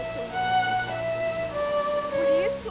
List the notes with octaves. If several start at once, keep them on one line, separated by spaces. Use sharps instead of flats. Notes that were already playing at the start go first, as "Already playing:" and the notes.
Already playing: E5
F#5
E5
D5
C#5